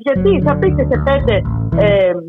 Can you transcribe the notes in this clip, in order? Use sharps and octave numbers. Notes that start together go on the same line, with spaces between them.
F#1 F#3
D3
D2
D2
A1
A1
B1 E3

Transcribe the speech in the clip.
Γιατί θα πείτε σε πέντε ε,